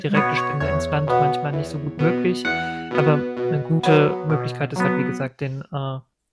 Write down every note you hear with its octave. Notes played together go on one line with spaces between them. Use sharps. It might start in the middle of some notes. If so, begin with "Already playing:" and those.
B2 B3 C#5
C#5
E2 C#5
B2 B3
E2
B2 B3
E2 F#5
B2 B3
B2
F#3 B3
B2
F#3 B3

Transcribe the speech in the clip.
direkte Spende ins Land manchmal nicht so gut möglich. Aber eine gute Möglichkeit ist halt, wie gesagt, den äh,